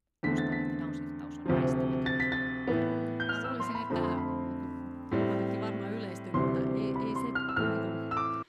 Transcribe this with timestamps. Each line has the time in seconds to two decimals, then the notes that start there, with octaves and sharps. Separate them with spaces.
0.23 E2 D3 A3 C4 B6
0.38 A6
0.52 B6
1.45 D2 C3 F3
2.06 A6
2.20 B6
2.32 A6
2.67 A2 E3 B3
3.20 G6
3.29 F6
3.44 E6
3.60 C6
3.75 B5
3.90 F2 D3 A3 C4 B5
4.03 C6
4.18 B5
5.11 A2 G3 C4
6.34 D2 C3 E3 G3 C6
6.96 B5
7.15 C6
7.35 F6
7.49 E6
7.56 A2 E3 A3 C4 F6
8.11 E6
8.17 D6